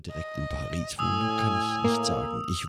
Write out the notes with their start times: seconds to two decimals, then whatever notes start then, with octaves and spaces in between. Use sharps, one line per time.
0.10 D#5
0.99 A2 G#5 D#6 E6
1.84 A#3